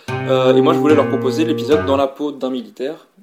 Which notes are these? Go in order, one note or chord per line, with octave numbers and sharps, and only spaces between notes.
C3
A#2
F#2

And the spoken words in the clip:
Euh, et moi, je voulais leur proposer l'épisode dans la peau d'un militaire.